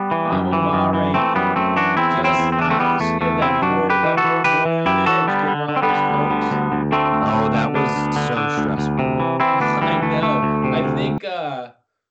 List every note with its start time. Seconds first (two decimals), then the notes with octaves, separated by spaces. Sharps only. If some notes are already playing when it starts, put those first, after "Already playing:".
Already playing: G3 B3
0.11 E3
0.32 F#2
0.53 E3
0.73 F#2
0.94 E3
1.14 E3 A3 C4
1.35 F#2 G3 B3
1.56 F#2 A3 C4
1.76 E3 D4 F#4
1.97 E2 C4 E4
2.17 E2
2.24 C4 E4
2.39 E2
2.52 C4
2.59 E3 D4
2.70 A3 C4
2.79 E2 G3 B3
3.00 E2 A3
3.21 E2 A3
3.42 C3 C4 E4
3.62 F#2 D4 F#4
3.83 F#2
3.90 G4 B4
4.03 E3
4.17 F#4 A4
4.24 E3
4.44 E3 G4 B4
4.65 E3
4.86 F#2 E4 G4
5.06 E3 F#4 A4
5.27 D3 G3 B3
5.48 D3
5.69 D3
5.76 C4
5.82 G3 B3
5.89 D3
6.10 D2
6.31 D3
6.51 D2
6.72 D2
6.92 D3 A3 C4
7.13 D2
7.34 D2
7.54 D3
7.74 D2 B3 D4
7.96 D2
8.16 D3
8.37 D3
8.58 D2
8.78 D2
8.99 C3
9.20 E3
9.40 E3 C4 E4
9.60 D2 B3 D4
9.81 E3 G3
10.02 D2 A3
10.22 D2 A3
10.43 D2
10.64 C3
10.85 D2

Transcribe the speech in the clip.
Mama Ma Rainey, just uh, she had that poor that poor boy on edge getting her all those cokes. Oh, that was so stressful. I know. I think uh